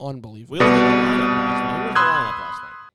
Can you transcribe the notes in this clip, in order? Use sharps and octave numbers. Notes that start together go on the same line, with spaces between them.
C2 B2 B4 D5 D#6 C#7
B5 C6 D#6 E6 F#6 G#6